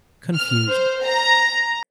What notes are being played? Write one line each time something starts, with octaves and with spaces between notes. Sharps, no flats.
F6
C5
A#5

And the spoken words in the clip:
Confusion.